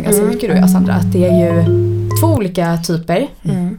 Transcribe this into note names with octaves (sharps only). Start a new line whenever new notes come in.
G#4
F#3
G#2
E5
G#2
F4
G#2